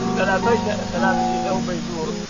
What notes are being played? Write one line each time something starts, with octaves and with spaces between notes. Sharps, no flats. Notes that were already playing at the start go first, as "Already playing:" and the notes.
Already playing: C#2 C3 F#3 A#3
G#2 F#3 A#3 A#5
A#2 F3 A#3 G#5
F#5
F#2 D#3 A#3
F3 G#3